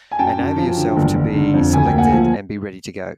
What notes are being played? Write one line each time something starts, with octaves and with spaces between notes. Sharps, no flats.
G#5
F#2 G5 A5
F#2
F3
D3
G1
G1
D3
F2
D2 G#5
G5
A#3
F#5 G#5
F3